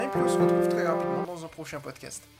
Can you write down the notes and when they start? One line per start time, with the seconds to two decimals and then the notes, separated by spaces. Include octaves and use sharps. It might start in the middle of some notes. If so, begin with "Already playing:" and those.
Already playing: G3
0.15 F3
0.40 F3
0.91 G3